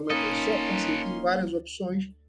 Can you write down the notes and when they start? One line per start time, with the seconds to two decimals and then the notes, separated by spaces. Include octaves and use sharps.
0.10 A#3 C#4 D#4 F4 A4 B4 D#5 C6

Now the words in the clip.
Microsoft, então assim, tem várias opções,